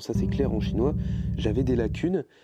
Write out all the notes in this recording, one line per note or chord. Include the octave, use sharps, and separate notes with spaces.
D1 A#1 G3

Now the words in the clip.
Ça c'est clair en chinois. J'avais des lacunes